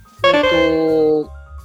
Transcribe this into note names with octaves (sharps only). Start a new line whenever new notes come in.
C#5
D4
C5